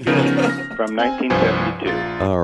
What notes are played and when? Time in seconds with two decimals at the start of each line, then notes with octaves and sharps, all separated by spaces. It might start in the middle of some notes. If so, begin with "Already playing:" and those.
0.07 C#3 F3 B3 C#4 D#4 A#4
0.45 F6 A#6
0.99 C4 G#5
1.30 C2 G2 F3 B4 C5 G#5
1.85 A#1 F4 A6